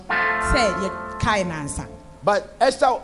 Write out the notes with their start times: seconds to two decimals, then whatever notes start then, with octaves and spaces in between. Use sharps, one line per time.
0.09 F2 G#2 F3 A3 F4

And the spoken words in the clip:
sɛ yɛkae nansa But Esther,